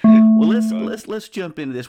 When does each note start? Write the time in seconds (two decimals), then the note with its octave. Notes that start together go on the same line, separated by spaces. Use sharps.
0.04 A3